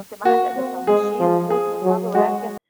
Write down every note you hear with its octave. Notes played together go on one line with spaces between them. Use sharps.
A#3 F#4
C4
G#3 G#4
F3
G#4
F#3
G#3 F#4